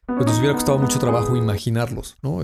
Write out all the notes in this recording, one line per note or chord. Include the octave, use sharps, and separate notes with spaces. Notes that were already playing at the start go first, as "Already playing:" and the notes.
B3
C#4
E2 D#4
B3
G#3
B3
E2 G#4